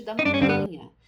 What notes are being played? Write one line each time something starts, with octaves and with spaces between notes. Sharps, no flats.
D#4
G2 D4
C#4
D3 G3 C4
B3